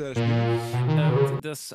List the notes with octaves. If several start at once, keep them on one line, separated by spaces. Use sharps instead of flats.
A#2
B2
D#3
D#3
B2
C#3